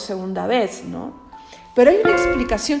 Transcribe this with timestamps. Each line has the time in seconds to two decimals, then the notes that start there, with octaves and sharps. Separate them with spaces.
2.05 F4
2.09 C#5
2.13 C5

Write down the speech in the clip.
segunda vez, ¿no? Pero hay una explicación